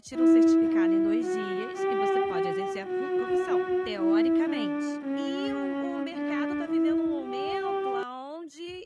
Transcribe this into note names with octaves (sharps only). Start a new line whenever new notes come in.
E4
E4
F#4
G4
G4
F#4
E4
D4
C#4
D4
E4
G4